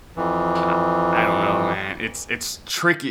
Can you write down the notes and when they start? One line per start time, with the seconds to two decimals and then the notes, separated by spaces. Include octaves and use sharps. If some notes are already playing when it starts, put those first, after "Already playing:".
0.16 F2 E3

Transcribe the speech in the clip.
I, I don't know, man. It's it's tricky.